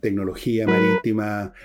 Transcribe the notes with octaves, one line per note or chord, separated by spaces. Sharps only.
F#3 A#4 B4